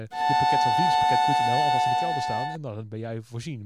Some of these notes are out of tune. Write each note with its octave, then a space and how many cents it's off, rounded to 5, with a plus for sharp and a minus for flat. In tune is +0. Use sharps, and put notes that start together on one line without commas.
F#5 -10 A5 +0